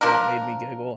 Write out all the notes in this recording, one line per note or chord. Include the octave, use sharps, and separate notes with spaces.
F3 D4 A#4